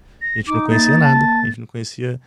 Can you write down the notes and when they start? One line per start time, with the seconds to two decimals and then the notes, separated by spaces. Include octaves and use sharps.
0.22 A#6
0.47 D#4 D6
0.72 A#3 A6
1.02 A5